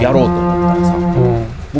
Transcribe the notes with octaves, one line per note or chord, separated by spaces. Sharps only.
F3